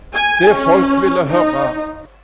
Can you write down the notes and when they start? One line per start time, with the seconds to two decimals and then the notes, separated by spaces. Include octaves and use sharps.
0.14 G#5
0.56 C#4
1.28 D#4